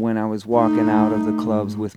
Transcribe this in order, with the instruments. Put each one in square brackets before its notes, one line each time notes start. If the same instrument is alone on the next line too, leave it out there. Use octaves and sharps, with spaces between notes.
[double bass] A3 D#4
G#2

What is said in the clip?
when I was walking out of the clubs with